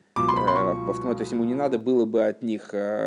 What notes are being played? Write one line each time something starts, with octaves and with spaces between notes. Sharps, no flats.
C#2 B2 F#3 D6
C6
B5
C6
C#6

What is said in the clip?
В автомате, то ему не надо было бы от них